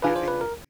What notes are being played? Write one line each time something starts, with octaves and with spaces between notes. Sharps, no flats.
D4 F4 G#4 B4
C5
B4
A#4